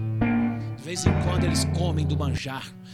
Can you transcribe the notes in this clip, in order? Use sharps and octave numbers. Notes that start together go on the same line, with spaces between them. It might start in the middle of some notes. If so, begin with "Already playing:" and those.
Already playing: A2
A#3 D4
F2 D3 G3 A#3
F3 A3
F3 A3
A3 C4
A3 C4